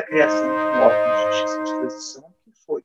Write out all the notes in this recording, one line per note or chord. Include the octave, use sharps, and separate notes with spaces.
D#4 C5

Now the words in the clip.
criação de um órgão de justiça de transição que foi